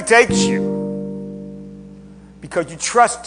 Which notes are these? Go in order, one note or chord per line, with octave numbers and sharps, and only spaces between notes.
D3 G3 B3 D4 F4 A#4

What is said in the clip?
takes you because you trust